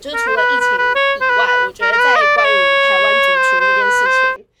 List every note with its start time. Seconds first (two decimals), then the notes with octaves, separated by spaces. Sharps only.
0.14 A#4
0.27 C5
0.37 B4
0.60 B4
0.78 B4
0.95 C#5
1.21 C5
1.30 B4
1.46 B4
1.82 A#4
1.92 A#4
1.99 B4
2.16 D#5
2.22 D5
2.38 D5
2.44 C#5
3.37 C5
3.60 C5
3.83 B4
4.06 C5